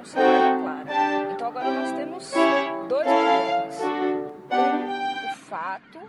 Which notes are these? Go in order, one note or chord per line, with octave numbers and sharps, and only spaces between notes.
C4 D#4 F#4 A4 G5
D4 G4 A5
C4 E4 G4 G5
C#4 E4 G4 C#5
C#4 E4 A4 F5
D4 F#4 A4
B3 D4 G4 F#5
G5